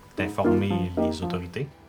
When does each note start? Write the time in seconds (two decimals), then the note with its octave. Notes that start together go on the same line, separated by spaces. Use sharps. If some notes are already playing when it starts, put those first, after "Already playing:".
0.18 G#2
0.44 D#3 A#3 F4
0.70 F3
0.97 A#3 D#4 G4
1.22 F3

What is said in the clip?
d'informer les autorités.